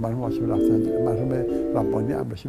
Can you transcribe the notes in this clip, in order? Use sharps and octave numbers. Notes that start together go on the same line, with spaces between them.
C#4 E4 G4 C5
B3 E4 A4 D5
F4 A4 C5 E5
F4 A#4 D5 F#5
C#4 E4 G4 A#4 D5
A3 D4 G4